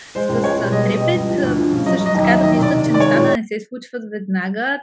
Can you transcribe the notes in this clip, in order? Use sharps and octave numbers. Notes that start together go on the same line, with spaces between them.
G#3 C5
C#2
G#3 C#5
B2
G3 D#5
B2
G3
C#2
F3
D2
F3
C#3
F#3 D#5
F#3 D#5
D#2
E5
F#3
D#3 D#5
C3
D5
C3
D#3
D5
G#3 C#5
A#2